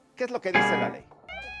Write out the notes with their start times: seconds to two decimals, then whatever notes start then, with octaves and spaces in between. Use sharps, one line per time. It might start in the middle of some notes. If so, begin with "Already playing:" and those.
0.55 B2 G3 A#3 C#4 G#4